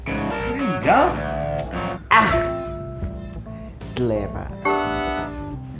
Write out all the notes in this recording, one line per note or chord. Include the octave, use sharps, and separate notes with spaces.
G#2 C#3
A#4 A5
F#3
B2 D3
D2
F2 F#3
F4 E5 E6
B3 D4 G4 A#4 E5 F#5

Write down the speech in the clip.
keren jal. Selera.